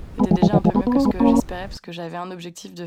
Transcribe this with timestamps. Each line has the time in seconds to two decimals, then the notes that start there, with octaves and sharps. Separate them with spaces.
0.19 G#3 B3
0.31 F3 G#3
0.42 F3 G#3
0.53 D#3 F#3
0.65 F3 G#3
0.75 G#3 B3
0.87 B3
0.95 C#4
1.05 G#3 B3
1.20 A#3 C#4